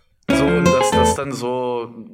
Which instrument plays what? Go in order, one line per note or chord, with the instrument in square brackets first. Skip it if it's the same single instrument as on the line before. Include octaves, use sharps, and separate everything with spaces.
[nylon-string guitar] D2 [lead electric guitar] C#4 E4
[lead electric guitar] F3
[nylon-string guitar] C5
[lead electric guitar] G#4
[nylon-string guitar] E2 A3 [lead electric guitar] A4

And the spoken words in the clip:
so, und dass das dann so,